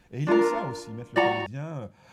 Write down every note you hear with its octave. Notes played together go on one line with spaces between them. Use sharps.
D4 F4 A#4
F#4 D5 F#5 A#5